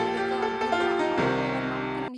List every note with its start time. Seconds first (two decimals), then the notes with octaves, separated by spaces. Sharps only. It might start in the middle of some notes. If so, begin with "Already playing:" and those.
Already playing: A#1 A#2 F4 G4 A4
0.17 G4
0.42 A4
0.61 A4
0.72 F4
0.80 G4
0.99 D#4
1.18 C2 C3 D#3